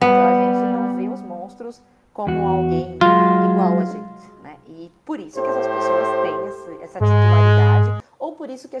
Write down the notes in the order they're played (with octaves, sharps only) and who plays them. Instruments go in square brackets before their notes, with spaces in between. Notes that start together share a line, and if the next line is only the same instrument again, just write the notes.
[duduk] G3 [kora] B3
[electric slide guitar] E2 F#4
[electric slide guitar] F#3 G#3 [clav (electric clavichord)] F4
[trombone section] A2 G4 C5
[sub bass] G#2 [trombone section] G#3